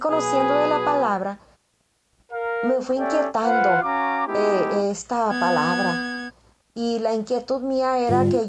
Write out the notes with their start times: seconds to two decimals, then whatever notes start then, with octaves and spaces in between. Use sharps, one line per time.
0.11 B2 F#3 G#4 B4 G#5
2.32 A#4 F5
2.97 C#4 G4 A4 D5 E5 G5
3.44 F4 B4 C5 F5 F#5
3.83 C#4 F#4 F5 A#5 D6
4.27 G#3 A3 B3 D#4 E4 G4
5.31 B3 G#6
8.09 G#2 D3 G3 F4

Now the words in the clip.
conociendo de la palabra, me fui inquietando eh, esta palabra. Y la inquietud mía era que